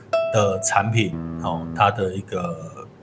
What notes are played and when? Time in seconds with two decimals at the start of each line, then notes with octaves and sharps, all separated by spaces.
0.13 E5
1.13 E2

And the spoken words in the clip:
的产品哦，它的一个